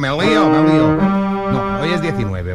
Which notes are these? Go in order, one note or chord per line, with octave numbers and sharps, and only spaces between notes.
D#3
G3